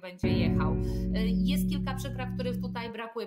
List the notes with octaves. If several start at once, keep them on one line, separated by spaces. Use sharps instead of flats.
G#1 D2 A#2 D3 F#3